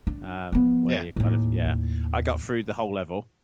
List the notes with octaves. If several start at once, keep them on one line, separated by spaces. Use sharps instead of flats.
D4
F3 B3
D#2 A2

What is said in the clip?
um, where Yeah. you kind of yeah. I got through the whole level